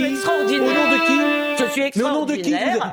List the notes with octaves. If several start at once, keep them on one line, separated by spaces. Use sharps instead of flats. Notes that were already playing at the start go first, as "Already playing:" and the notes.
G4
E4
D4